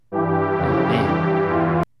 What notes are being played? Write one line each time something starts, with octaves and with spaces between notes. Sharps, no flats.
G2 E3 G4
F2 C#3 E3
G2 E3
E2 E3 F4